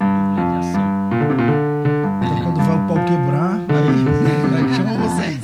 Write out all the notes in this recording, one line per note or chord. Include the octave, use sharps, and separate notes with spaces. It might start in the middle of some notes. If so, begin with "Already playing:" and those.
G2
F2
G2
A#2
D3
C3
A#2
D3
D3
G2
F2
F2
G2
F3
D3
C3
D3
D3
C3
C3
F2